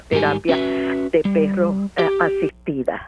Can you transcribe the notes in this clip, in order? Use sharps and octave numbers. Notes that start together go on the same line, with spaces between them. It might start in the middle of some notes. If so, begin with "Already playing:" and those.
G#2 D#3 G3 G4 G#5
C#4 F#4 B4 E5
G3
G4